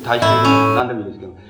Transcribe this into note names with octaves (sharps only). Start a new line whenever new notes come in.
A2 E4
C#4